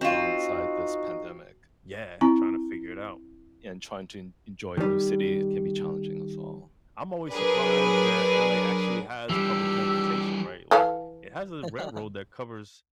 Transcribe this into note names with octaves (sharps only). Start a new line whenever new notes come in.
C4 D#4 F4 F#4
C4 E4 A#5
D#3 G3
F#3 D4 G#4 A#4 B4 D5
E3 F3 G3 D4 G4 E6
E3 A4 F5